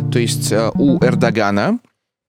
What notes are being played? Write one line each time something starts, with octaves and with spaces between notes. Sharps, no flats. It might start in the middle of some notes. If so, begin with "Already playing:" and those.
Already playing: A#2 D3
F#3
F3
D#3 F#3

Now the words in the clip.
То есть э, у Эрдогана